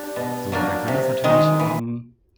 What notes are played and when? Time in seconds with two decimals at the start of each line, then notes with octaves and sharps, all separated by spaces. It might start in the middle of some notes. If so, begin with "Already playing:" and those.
Already playing: D4 G4
0.16 B2
0.52 F#3 A#3 D4
0.88 C3
1.24 D#3 G#3
1.59 E3